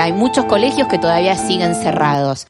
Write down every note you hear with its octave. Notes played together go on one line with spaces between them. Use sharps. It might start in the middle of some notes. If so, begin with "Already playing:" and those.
Already playing: A2 A3 A4 A5
G5
A5
A2 A3 G5
A5
G5
A5
A2 A3 G5
A5
G5
A2 A3 G5
F5
D3 F3 A3 G5